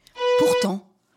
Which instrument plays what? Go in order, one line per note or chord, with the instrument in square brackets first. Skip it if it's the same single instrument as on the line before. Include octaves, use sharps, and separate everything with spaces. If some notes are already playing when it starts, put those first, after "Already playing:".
[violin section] B4